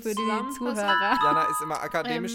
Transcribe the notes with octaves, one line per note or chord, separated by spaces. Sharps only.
C6
B5 E6 F#6 G#6 A6
A5 D#6